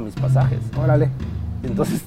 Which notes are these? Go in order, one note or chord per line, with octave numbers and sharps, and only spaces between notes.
C3 A#3
A2 D3
F#2 C3
C4
D#2 G#2
A1 G3